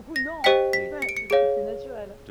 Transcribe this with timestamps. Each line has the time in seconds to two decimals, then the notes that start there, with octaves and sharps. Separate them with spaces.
0.16 A#6
0.44 G4 C5 D#5 G5 B6
0.73 B6
1.02 C#7
1.09 D7
1.17 C#7
1.30 G#4 C#5 F5 D7